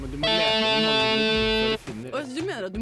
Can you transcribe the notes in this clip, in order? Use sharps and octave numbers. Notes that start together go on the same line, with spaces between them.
A4 E5